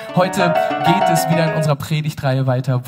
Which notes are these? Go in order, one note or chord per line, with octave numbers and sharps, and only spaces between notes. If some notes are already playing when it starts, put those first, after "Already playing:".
Already playing: A3
D4
F#3
A#2 D#5 F5
A3 E5 F#5
D4 E5 F#5
F#5
F#3 F5 G5
F3 E5 F#5
C4
D#4
G#3